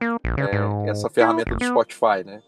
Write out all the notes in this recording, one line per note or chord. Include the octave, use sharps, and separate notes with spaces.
A#3
A#1
C#3
G#2
E4
F#1
B3